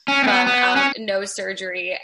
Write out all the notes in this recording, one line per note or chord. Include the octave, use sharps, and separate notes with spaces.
C#4
C4
B3
B3
C#4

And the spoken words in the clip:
from um, nose surgery.